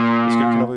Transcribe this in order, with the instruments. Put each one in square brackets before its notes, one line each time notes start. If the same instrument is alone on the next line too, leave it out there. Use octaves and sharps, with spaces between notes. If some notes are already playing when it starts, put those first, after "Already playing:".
Already playing: [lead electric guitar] A#2